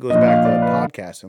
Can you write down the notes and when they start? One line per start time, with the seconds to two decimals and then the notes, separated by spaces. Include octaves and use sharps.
0.10 A#2 F3 A#3 D4 D#5
0.28 F5
0.45 D5
0.62 B4